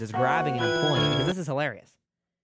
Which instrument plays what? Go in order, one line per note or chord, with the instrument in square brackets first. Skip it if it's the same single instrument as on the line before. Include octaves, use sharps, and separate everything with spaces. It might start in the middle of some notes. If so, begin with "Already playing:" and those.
[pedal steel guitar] A#3 F#4 [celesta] C5 F#5
[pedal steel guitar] E3 F#6 [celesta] F4 [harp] B4 G5 B5 [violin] G#6
[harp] D2 [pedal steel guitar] D5 F6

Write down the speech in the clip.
is grabbing it and pulling it because this is hilarious.